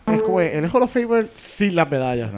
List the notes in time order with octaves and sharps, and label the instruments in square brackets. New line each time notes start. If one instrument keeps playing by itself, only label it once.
[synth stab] A3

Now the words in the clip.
Es como, él es Hall of Famer sin las medallas.